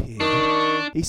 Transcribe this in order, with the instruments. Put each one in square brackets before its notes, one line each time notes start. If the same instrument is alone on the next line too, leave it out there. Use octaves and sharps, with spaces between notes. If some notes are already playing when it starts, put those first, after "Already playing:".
[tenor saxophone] D#3 [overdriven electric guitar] D4 [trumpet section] C#6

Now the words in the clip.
here. He's